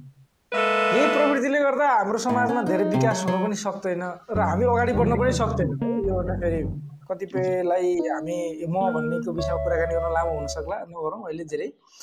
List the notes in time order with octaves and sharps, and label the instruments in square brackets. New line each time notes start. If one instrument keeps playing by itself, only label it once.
[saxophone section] G#3 A#3 A4 B4 E5
[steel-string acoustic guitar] A2
C#4
D#4
C3
F#3
F#3
[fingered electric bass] F#2 F#3
D#2 C3 G3
A#3
G1 F#2
[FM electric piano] D#4
[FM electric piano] A#3 [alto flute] A#4
[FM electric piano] D2 C#5 [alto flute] E5